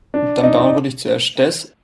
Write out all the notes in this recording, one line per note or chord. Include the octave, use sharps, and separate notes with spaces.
D4
D#4
D#4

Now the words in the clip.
dann beantworte ich zuerst das.